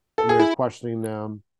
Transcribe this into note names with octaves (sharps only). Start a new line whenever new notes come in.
A4
G#4
E4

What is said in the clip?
when they were questioning them,